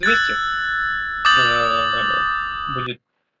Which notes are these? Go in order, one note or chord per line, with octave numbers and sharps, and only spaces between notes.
E6 F#6 G#6 A6
D6 D#6 G6 A6 F#7